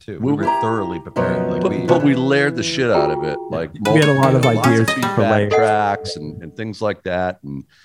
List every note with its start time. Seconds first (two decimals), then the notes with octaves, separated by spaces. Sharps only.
0.43 E4 G4 A#5
1.16 F#2 B2 F3 F#3 B3
1.88 G#2 C3 F3 B3 C#4 F#4
2.00 E3
2.94 F4 F#4 G#4 G5 A#5
3.85 B4
4.02 C#5
4.23 D#3
4.43 A4
4.64 C#4
4.88 D#5
5.02 G3
5.51 A4 D#5 F#5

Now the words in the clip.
too we we were were- thoroughly prepared like but we but we layered the shit out of it. Like We had a lot you of lots ideas for feedback layers. tracks and, and things like that, and